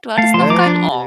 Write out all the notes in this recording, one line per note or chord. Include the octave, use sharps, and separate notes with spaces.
A3 F5 A5
F3 A5 C6
F3 A#5 D6
D4